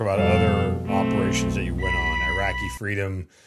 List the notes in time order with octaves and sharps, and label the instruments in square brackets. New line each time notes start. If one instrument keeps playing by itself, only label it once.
[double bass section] F2 B2 G3 [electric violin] A4 F5
[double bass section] B1 [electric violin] A3 C4
[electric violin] B5 B6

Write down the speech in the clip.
about other operations that you went on: Iraqi Freedom,